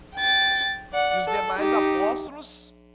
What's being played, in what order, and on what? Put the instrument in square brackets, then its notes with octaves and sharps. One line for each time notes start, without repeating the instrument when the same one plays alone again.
[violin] G5 A6
D5 F#5
A4
D#4 G4